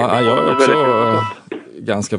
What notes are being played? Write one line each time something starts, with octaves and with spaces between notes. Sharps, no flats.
E5 B5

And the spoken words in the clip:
Ja, jag är också ganska